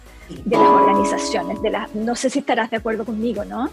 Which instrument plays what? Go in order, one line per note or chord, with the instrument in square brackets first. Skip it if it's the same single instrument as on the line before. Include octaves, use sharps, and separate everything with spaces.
[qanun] C#4 D4 E4 G#4